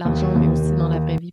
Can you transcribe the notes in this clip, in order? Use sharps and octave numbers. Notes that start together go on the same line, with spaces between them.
D#2
D#2